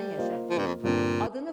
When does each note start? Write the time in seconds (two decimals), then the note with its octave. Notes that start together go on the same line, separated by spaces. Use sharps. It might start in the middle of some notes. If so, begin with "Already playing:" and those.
Already playing: G3
0.17 A#3 F4 C5 D#5
0.50 F3
0.58 G2
0.66 F2
0.83 G2 A#2 D3 G3 C4